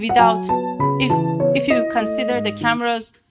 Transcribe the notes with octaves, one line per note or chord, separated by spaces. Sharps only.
F#5
F#3 G#5
B3 A5
C#3 B5
E3 A5
B3 C#5
E4 D#5
A3
G#2
D#3